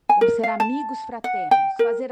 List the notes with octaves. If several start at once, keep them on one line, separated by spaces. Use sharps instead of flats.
G#5
A#4
F5
A5
F#5
G5
A#4